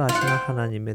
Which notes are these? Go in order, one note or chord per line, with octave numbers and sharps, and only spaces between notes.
F4
F#5
C5
G5